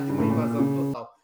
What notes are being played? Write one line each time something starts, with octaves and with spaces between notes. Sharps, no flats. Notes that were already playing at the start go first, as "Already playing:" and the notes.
Already playing: C#3
G2
A2
A#2
C#3